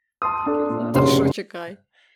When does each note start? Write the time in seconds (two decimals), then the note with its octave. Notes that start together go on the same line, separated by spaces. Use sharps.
0.22 A5 C6 D#6
0.46 D4 A4
0.69 A#2
0.94 F1 C#3 D4 F#4 C#5 C6